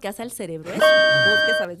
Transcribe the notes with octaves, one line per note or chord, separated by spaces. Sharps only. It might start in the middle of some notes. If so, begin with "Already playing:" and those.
D#5 C#6 G6